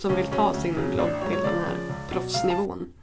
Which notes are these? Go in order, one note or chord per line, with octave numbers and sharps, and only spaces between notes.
C#2 C#4
C#3 F#3 C#4
D2
C#3 F#3
A1 D4
G#2 F#3 C#5
C#5
C#2 D5
C#3 F3
C#2
B2 F#3
C#2 F5
A5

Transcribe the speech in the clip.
Som vill ta sin blogg till den här proffsnivån?